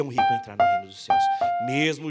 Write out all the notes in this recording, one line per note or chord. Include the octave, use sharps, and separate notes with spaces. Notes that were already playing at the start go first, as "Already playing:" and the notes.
G5
F5
G5
F5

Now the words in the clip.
um rico entrar no reino dos céus. Mesmo